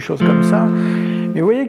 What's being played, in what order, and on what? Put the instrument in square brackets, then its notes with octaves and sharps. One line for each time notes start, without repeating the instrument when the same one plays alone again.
[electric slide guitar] F3 A3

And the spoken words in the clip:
choses comme ça. Mais vous voyez